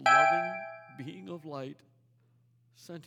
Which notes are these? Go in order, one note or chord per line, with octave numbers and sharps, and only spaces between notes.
E5 G5 G#5 D7